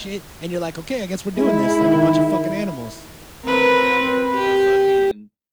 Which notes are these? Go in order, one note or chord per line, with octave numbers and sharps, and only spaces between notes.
G#3 E4
D#3
C4 A#4 B4
G4